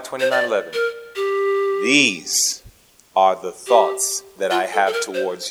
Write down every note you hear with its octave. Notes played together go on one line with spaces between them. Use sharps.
C5
D5
A#4
G4
G4
F4
A4
A4
A#4
C5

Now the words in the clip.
29 11. These are the thoughts that I have towards